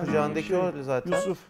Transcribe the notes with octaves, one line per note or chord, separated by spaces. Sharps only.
G#2
C#5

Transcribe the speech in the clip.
kucağındaki Şey, o zaten. Yusuf.